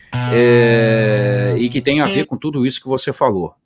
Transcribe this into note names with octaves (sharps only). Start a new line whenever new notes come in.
B2
G3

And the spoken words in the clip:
é, e que tem a ver com tudo isso que você falou.